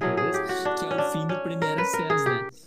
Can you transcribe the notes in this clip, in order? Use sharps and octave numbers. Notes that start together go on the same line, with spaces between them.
A2 F#3 A3 C#4 G#4
G#4
G4
F#4
D4
C#4
D4
C#4
A#4
B4
A#4
G#4
G4